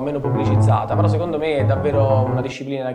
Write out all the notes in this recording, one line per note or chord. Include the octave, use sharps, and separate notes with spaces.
B2
A2
G#2
A2
G#2
G#2
F#2
A2
A2
B2